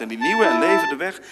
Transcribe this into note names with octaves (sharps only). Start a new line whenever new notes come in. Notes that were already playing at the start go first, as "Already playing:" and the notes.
A5
E4
A5